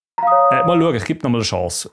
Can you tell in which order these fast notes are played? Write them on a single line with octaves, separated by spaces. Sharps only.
A#5 F5 D#6 C#5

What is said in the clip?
Äh, mal schauen, ich gebe nochmal eine Chance.